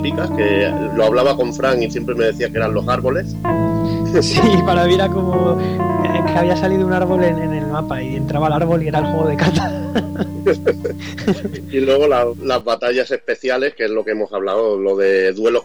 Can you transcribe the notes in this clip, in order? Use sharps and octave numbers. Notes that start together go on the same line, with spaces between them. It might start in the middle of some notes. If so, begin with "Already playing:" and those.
Already playing: F#2 D#3 G3 D#4
E4
D4
D#4
D#2 D#3 F#3 D4
D2 D3 F3 A3
A#1 A2 E3 A3
F4
A#1 A2 E3 G#3 E4
F#4
F2 D3 F#3 A3 F4
G2 D#3 F#3 A3 F#4
F4
E4
D#4
E4
G#1 F#2 D#3 D#4
D4
A#1 A#2 G3 D#4
D2 C#3 E3 A3
D#4
F#2 D#3 F#3 D4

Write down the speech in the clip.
picas, que lo hablaba con Frank y siempre me decía que eran los árboles. Sí, para mí era como eh, que había salido un árbol en, en el mapa y entraba al árbol y era el juego de cartas. Y luego la- las batallas especiales, que es lo que hemos hablado, lo de duelos